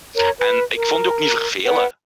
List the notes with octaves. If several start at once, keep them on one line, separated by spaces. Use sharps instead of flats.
A#4 C#5
B4
A#4
B4 F#5 G5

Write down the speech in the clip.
En ik vond die ook niet vervelen.